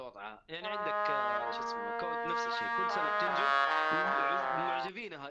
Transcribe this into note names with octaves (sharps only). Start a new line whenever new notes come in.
G#3
A#3
A#3
G#3
C#3
D#3
C#3
C3